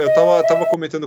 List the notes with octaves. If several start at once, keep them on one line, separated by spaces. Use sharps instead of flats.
D#5
E5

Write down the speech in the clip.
eu tava, tava comentando